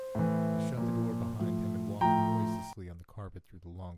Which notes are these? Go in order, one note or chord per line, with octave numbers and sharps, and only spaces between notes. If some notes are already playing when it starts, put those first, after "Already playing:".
Already playing: C5
A2 E3
A#2 F3
A2 F3
A2 F3 G5 A#5